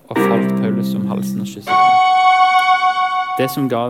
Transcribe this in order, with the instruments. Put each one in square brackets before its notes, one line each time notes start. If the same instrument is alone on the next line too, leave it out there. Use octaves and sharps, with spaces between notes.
[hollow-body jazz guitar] C2 C4 E4 G4 A#4 A#5
[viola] F#5 C#6